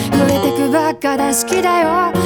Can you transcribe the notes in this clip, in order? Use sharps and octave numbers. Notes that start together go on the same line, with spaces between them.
F#3
E2
F#3
G3
A#2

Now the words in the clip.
えてくばっかだ好きだよ。